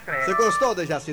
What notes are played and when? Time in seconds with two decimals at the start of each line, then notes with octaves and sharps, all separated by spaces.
0.11 E6
0.21 E5
0.31 D5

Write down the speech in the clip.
Kleber. Você gostou, Dejaci,